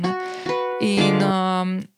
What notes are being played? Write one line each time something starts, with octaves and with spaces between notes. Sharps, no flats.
F#4
F#4 B4
D3 G#3 F4 D6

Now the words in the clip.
Ne. In um,